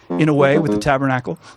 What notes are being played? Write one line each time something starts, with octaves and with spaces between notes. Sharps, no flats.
F2
F#2
G2
G#2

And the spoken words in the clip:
in a way, with the tabernacle,